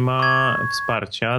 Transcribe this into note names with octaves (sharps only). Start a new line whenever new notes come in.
C#6 G#6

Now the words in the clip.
ma wsparcia